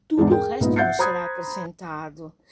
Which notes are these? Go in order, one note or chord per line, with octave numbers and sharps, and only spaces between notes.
E2 G#2 E3 G#3 D4
G#4 A#4 G5
A#1 G#2 B3 D#4 F4
E5 F#5 G6 A6 C7 C#7
C5 A#5 B5 D#6 F#6 G#6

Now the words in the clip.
tudo o resto nos será acrescentado.